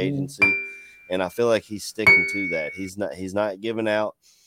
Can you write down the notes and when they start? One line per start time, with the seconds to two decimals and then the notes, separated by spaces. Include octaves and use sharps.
0.42 D7
2.07 C#7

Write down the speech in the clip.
agency, and I feel like he's sticking to that. He's not he's not giving out